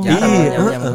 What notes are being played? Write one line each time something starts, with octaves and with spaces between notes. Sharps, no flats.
F#3 B3 F#4 C#5